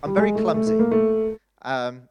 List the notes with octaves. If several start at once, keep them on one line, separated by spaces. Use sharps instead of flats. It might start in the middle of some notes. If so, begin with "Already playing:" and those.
G3
G#3
A3
A3
A3
A#3
A3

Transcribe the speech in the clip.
I'm very clumsy. Um,